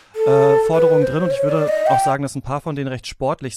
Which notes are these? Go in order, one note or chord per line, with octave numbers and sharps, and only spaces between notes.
A4
B4
C5
C#5
D5
D#5
G5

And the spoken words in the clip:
äh, Forderungen drin und ich würde auch sagen, dass ein paar von denen recht sportlich